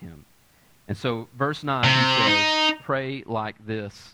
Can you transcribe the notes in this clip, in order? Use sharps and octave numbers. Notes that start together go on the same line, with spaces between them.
C3
D#4